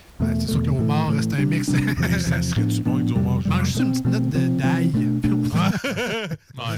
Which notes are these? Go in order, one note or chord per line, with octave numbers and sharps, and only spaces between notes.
E2 B2 A3
E2 B2 A3
A2 E3 A3
A2 E3 A3
C3 G3 D4
C3 G3 D4
E2 C3 F3
E2 C3 F3
A2 F3 B3 D4
A2 F3 B3 D4
F2 C3 G3
F2 C3 G3
B2 A3 C4
B2 A3 C4
C3 F3 C4
C3 F3 C4
B2 A3 D4
B2 A3 D4
A2 E3 G3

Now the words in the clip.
Ben, c'est sûr que le homard, c'est un mix. Hey, ça serait-tu bon avec du homard? Mange pense? juste une petite note de- d'ail. Ouais.